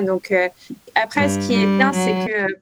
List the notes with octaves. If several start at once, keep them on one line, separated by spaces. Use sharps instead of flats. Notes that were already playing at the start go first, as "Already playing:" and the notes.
G2
G3
F#3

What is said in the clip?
Donc, après, ce qui est bien, c'est que